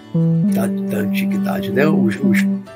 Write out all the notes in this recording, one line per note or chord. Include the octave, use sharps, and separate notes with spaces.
E3
G#3
G3
G3